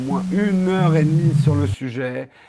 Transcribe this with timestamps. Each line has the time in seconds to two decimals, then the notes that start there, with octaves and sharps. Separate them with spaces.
0.10 F#3
0.79 D#3
1.02 D3
1.24 C3
1.47 G2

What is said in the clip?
moins une heure et demie sur le sujet.